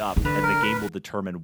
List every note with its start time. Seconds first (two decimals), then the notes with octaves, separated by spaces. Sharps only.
0.16 D#3
0.25 D3 B4
0.43 A#4
0.62 B4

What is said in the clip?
up, and the game will determine